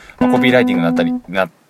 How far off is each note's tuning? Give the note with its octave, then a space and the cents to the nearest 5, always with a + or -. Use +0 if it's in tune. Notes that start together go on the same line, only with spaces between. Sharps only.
B3 +20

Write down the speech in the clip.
まあ、コピーライティングだったりな